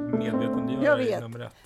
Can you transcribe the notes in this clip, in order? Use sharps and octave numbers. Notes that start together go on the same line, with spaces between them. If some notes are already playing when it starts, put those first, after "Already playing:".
Already playing: D4
A3
C4
C4